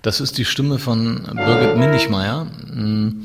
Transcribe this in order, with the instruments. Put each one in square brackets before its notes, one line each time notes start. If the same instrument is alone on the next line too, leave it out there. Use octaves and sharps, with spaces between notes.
[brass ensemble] G#1 A2 D3 F#3 A4 F5
E4 A#4